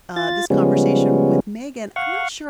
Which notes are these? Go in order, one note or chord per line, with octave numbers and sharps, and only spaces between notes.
F4 A6
C#3 F3 G3 G#3 B3 C#4
F5 F#5 C#6